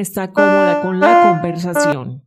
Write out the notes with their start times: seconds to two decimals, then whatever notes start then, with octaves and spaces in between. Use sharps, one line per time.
0.37 D4
1.02 D4
1.06 F4
1.76 D4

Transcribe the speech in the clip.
está cómoda con la conversación.